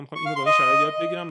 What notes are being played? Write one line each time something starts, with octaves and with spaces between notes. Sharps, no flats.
C#6
F5
C6
D#5